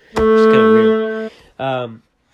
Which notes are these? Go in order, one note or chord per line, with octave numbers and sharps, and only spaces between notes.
A3